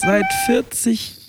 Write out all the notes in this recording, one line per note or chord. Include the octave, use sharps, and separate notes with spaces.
G5
D#4
G5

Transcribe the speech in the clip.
seit 40